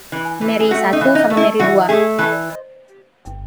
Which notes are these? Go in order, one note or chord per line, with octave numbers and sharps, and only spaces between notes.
E3
E3
G#4
A3 F#4
D#4
E3
D#4
A3
E4
E3 F#4
A3 G#4
E3 A4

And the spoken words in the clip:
Mary 1 sama Mary 2.